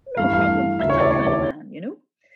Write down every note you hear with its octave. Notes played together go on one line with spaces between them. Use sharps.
G2 E3 A3 F5
F5
D2 C#3 E3 A3 E5
C#5
D5
C#5
D5